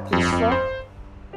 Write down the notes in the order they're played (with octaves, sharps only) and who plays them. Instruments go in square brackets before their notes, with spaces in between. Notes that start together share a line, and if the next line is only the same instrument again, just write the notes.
[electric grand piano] F2
F2
C5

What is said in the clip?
Kristo,